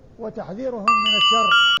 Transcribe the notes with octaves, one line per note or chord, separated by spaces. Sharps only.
D6
F#7
F#7
F6